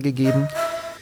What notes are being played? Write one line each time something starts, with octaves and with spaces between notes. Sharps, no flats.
D#5
E5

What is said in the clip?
gegeben.